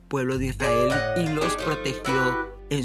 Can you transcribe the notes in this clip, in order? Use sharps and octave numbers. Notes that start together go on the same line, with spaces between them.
G#4 D5
A2 D#5 F#5
F4
D4 D#4 G4 G#4
F3 A3 D#4
E4 F#4 G4 B4